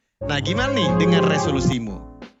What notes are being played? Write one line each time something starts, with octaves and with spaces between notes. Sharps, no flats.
G#2 C#5
G#2 C5
C#5
G#2
F3 G#4
F3 G4
F3 G4
F2 F4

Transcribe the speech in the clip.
Nah, gimana nih dengan resolusimu?